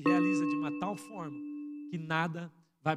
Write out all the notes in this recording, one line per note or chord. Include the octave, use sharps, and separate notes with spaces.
D4 E7